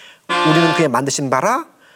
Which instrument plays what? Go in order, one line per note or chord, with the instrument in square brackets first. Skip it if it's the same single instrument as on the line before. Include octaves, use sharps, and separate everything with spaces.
[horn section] F3 D4 F4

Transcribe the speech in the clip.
우리는 그의 만드신 바라